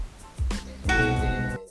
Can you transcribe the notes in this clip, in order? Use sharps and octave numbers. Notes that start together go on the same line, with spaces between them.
C2 B2 F#4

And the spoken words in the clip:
eh,